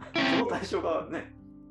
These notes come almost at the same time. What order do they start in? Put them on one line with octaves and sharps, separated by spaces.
E4 C#4 C4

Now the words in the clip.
その対象がね、